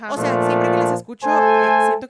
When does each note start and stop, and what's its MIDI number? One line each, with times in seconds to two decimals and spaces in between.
0.17 0.95 46
0.17 0.95 53
0.17 0.95 57
0.17 0.95 62
0.17 0.95 65
1.24 1.95 57
1.24 1.95 69
1.24 1.95 72
1.24 1.95 80